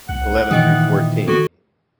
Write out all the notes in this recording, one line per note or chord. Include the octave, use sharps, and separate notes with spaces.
C2 F#5
A#2 D#3 E3 D#5 G5 D#6
D#3 F#4 A4 C#6